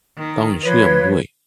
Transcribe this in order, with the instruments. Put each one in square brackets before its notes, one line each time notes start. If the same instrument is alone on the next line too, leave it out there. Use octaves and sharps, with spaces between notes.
[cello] D#3
[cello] F3 [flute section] B4 C#5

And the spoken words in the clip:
ต้องเชื่อมด้วย